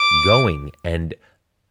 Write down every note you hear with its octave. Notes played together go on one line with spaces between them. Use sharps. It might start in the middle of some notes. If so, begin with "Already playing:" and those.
Already playing: D6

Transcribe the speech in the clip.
going and